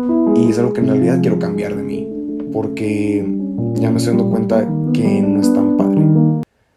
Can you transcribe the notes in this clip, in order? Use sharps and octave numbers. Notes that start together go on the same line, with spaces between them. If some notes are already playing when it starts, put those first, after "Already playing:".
Already playing: B3
E4
G#3
G#3
G#3
C3
F3
G#3
G#3
G#3
C#3
A3
D4
A3
C#3
A3
D4
D4
G3
C#4
A#2
C#4
A#2
G3
G3
A#3
D#3
B3
G3
D4
B3
D4
G3
D#3
A#3